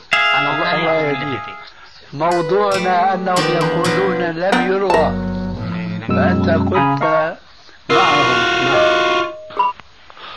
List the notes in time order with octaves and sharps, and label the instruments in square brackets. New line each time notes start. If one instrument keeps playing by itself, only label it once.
[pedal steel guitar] G#4 E5 F5
[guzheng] B4
G3 A3
D#3 F3 A#3 B3 D4
E2
B2 F3 F#3
[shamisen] B3 C4 D4
[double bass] G1 F#3 [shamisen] A#4 A5
[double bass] A2 F3
[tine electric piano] F#2 B2 G#3 C#4 E6
C#3 F5 G#5 A#5 B5 D#6
D#5 F5 A5 A#5 C#6
[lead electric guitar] F4 F#4 [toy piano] A#4 D6
[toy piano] G#4 C5 D#5
G#4 B5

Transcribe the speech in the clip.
أنه الله- كان الله يأخذ. لحيته موضوعنا أنهم يقولون لم يروى. إيه، لم فأنت يروى. قلت معهم. نعم.